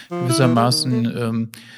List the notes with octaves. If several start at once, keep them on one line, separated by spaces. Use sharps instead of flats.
F3
E4
E3
G#3
D#3
A3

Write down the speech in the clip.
gewissermaßen ähm,